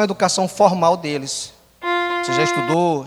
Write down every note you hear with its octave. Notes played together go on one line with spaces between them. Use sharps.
F4
F4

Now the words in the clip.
a educação formal deles. Você já estudou,